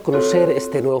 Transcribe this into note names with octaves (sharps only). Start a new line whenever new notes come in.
C4 F4 F#4 A4 C#5